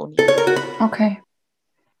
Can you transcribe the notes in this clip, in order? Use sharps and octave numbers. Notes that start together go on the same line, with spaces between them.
A4
C#5
A#4
F#4
B5